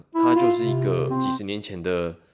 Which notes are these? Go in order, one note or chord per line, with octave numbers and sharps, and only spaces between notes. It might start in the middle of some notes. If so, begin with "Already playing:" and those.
E4
F4
C3
C4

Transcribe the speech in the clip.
他就是一个几十年前的